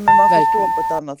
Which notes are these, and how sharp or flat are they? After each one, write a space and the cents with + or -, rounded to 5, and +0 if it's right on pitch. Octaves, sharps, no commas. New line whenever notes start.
A5 +30